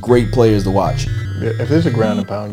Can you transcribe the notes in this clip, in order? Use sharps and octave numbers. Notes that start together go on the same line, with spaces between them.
A2
A2 C#3
G2 A#2
G2
A2
G2 A#2
A2 C#3
G3 A#3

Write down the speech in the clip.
great players to watch. Yeah, If it's a ground and pound